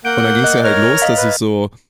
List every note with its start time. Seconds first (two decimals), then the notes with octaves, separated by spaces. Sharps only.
0.05 A#3 F#5 G6 D7
0.44 D#5 F#6
0.64 A#4 C#5 F6
1.02 D#5 F5
1.17 B4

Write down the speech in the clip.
Und dann ging's ja halt los, dass ich so